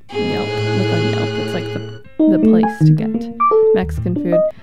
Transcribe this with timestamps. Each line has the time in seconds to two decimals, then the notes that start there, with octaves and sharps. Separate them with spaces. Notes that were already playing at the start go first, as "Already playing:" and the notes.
0.11 G#2 G#4
0.41 A2 F#6
2.20 D#4
2.43 A3
2.63 G#5
2.81 D#3
2.99 A3
3.14 A#3
3.40 D6
3.51 A4
3.83 D#2
3.98 A2
4.16 D4
4.32 D#5